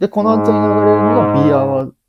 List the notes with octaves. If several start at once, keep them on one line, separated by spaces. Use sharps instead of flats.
G#2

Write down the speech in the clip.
で、この後に流れるのが Be Our